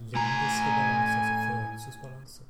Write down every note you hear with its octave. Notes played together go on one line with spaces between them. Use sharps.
A2 G#5 A#5